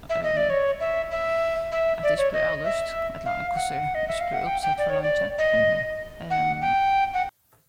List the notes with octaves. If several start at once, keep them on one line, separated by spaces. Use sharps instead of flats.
E5
D#5
D5
C#5
E5
E5
E5
D5
C#5
D#5
E5
F5
F#5
D#5
E5
F5
F#5
G5
G5
D5
C#5
D5
D#5
F#5
G5
F#5